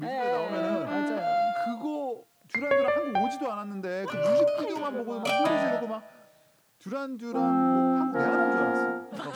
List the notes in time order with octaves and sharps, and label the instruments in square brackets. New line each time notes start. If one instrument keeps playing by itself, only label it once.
[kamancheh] B4
E4
D4
F5
[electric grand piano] C7
C#5
D5
G5
[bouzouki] C3 D4 D5
D#5
G3 G#3
D5 E5 G5
E3 D4 D#4
[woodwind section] F3 C4
F3 A#3 B3 C#4 A#4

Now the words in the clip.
뮤직비디오 네, 나오면은 맞아요. 그거 듀란 듀란 한국 오지도 않았는데 그 뮤직비디오만 보고 막 막, 소리 네. 지르고 막 듀란 듀란 뭐 한국 내한한 줄 알았어요. 그러니까